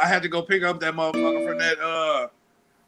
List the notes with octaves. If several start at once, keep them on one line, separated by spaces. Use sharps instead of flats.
B3 E4 D5 C#7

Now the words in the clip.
I had to go pick up that motherfucker from that uh